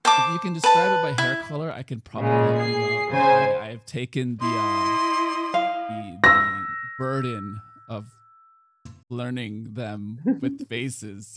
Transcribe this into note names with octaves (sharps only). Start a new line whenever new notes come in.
C5 A5 D6
B4 A5
E4
A#2 C#3 G#3
G#4 C7
C#3 C5 G#5
E4 D#5 C6
F5
E6 A#6